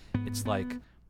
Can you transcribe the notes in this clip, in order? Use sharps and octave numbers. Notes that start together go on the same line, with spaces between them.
G#2 B3
B3